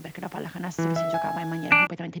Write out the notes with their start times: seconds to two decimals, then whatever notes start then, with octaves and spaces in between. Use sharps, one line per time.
0.78 E3
0.96 E5
1.14 G#5
1.72 D4